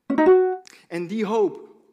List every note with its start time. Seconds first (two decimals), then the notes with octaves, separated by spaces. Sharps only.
0.10 C#4
0.18 D#4
0.26 F#4